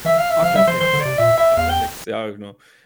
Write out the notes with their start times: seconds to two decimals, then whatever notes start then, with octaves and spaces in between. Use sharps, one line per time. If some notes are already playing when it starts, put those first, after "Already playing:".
0.05 E3 E5
0.18 F5
0.30 E5
0.42 F3 F5
0.55 G3 E5
0.68 F3 C5
0.80 E3 C5
0.93 D3
1.00 D5
1.05 C3
1.18 A#2 E5
1.37 E5
1.57 E2 F5
1.69 G5